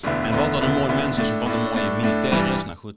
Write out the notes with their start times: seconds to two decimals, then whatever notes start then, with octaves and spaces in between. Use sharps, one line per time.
0.03 E1 D2 D3 B3 E4
0.32 E1 D2 D3 B3 E4
0.60 E1 D2 D3 B3 E4
0.89 E1 D2 D3 B3 E4
1.17 A2 A3 D4
1.46 A2 A3 D4
1.74 A2 A3 D4
2.03 A2 A3 D4
2.32 G2 E3 G3 D4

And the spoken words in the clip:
En wat dan een mooi mens is of wat een mooie militair is, nou goed,